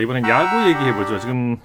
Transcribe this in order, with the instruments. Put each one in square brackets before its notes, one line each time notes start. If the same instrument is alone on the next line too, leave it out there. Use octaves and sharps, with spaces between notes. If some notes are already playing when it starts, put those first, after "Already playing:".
[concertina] F#5 G5 A#5 B5 C#6 E6
D4 G4